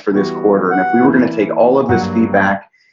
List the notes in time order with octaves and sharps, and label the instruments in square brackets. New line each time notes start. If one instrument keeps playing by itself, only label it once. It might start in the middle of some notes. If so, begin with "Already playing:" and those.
[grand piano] E3 G3 B3 F#4
[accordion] F#5
[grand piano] E3 A#3 E4
[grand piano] G2 F#3 A#3 [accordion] F#5
[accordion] G5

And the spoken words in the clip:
for this quarter and if we were going to take all of this feedback